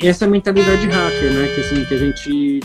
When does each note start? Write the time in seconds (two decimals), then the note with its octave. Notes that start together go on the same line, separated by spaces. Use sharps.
0.56 C#2 F3 F4 G#4
0.92 D5 G6 C#7 G7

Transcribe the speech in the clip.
essa é a mentalidade hacker, né? Que assim, que a gente